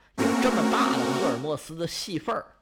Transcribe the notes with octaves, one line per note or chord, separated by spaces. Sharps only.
A3 A#3 C4 C#4 F#4 A#4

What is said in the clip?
有这么大的赫尔墨斯的戏份儿，